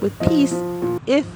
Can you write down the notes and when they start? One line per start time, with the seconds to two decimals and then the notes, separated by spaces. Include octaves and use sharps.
0.20 F3 D#5
0.51 F3
0.82 A#2